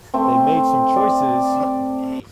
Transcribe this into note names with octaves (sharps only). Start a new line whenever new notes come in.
A3 C4
D5